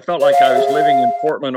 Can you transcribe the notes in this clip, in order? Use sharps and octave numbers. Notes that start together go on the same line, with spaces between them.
C#5
F5
E5
G#4
F5